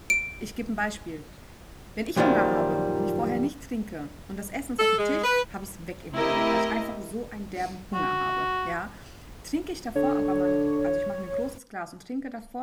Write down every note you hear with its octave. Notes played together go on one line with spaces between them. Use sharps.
D7
F#2 A#2 D#3 F3 G3
A4
G#3
B4
A3 C4 E4 G4 A#4 D#5
F#4
D3 C#5